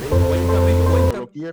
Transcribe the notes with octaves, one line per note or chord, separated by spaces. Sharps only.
F2 A4 C5
A4 C5
C5
B4